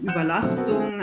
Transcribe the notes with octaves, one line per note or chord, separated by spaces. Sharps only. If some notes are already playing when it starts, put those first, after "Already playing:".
F3 F#5 F#6 G6 C#7 E7
F#6
B2 D3 F3 F#3 A3 C4
B3 C4 F#4 A4 A#4
D3 A3 C4 F4